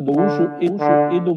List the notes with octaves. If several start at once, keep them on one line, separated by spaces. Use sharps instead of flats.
D3
D3